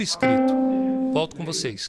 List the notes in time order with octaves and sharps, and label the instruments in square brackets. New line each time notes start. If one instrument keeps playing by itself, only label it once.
[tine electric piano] C4